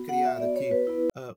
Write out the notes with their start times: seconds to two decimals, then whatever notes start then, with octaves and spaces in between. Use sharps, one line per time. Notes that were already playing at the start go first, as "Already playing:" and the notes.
Already playing: B3 F#4
0.09 F#5
0.25 E5
0.40 D5
0.56 C#5
0.71 B4
0.87 B3 E4